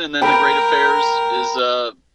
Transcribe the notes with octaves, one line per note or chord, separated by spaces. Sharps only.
A#4 G5 B5